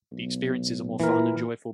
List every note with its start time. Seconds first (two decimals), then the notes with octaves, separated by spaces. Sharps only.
0.12 B1
1.00 A#2 E3 A#4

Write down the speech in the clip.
the experiences are more fun and joyful